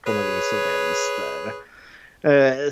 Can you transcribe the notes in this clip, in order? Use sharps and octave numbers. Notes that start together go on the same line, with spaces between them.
G#4 B4 C#5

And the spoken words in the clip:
på något vis och vänster. Eh,